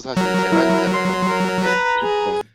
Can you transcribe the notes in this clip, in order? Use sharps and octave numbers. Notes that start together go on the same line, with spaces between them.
F#3 A#4
E4
C6
A#4
B4 A#5
G#4